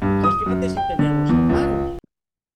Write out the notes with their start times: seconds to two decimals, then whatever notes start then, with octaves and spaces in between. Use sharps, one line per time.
0.02 G2
0.24 D#6
0.46 F#2
0.77 G5
0.99 D3
1.29 E2
1.49 C#2